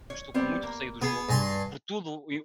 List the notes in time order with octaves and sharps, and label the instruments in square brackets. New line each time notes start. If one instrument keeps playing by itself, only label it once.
[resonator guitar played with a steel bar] C#5
G3 B3 C4
A#3
[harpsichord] B3 [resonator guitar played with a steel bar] G#4 B4
[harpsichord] G2 G#5 C6